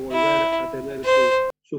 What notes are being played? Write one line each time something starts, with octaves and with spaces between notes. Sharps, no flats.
E4
C5